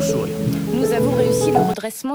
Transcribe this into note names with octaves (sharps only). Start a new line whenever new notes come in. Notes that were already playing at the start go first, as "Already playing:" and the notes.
Already playing: E2 C#3 E3 G#3 C#4 C#5
A4
F#2 C#3 E3 G#3
G#4
A4
E2 B2 A3 C#4 B4
B4
A4
B4
G#4
F#3 F#5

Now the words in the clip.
sourire. Nous avons réussi le redressement